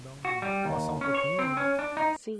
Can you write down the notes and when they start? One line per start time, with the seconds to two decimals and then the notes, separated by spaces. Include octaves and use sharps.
0.25 F#4
0.42 G3
0.65 D#2
1.01 C#4
1.15 C#5
1.39 C4
1.57 C#4
1.79 D4
1.97 D#4